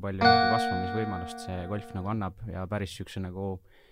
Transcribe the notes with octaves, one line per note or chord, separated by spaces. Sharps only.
A#3 F#5